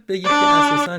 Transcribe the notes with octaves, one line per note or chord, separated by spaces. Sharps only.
D4 D5